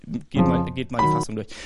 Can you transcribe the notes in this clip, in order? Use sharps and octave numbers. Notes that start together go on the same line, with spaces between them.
F2 C#3 F3
D#3 F#3 B5